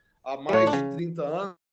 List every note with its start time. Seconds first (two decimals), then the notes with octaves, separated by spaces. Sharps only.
0.49 G3
0.53 A2 A3 C#5
0.67 D4
0.73 C#3 C#4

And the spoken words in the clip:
há mais de 30